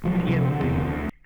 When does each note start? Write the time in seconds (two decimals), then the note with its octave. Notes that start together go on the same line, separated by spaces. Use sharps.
0.04 B1 F3 F#3
0.28 C3 F3
0.48 D3
0.61 E1 E2 C4
0.85 D2